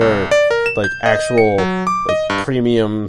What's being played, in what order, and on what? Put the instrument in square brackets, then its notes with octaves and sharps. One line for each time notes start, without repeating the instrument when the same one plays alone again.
[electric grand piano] C2
D5
A#4
E7
G6
D#5
C#7
F#3
D6
D#5
G2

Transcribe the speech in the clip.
are like actual like premium